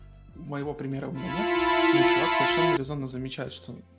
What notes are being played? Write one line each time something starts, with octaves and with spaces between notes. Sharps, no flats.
E4 F4 A5 B5 C#7